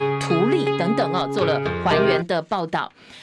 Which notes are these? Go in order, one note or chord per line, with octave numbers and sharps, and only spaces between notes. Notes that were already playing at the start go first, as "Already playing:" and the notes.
Already playing: C#3 G#4
G#4
G#4
C#3
F2
C3 D#3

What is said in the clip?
图利等等哦，做了还原的报道。